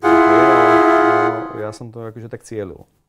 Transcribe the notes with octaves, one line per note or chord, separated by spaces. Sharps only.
E4 F4 G#4 F#5